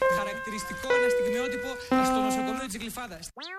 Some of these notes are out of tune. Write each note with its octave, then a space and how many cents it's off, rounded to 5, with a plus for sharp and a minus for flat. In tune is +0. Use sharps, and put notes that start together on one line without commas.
C5 +10
B4 -15
C4 -20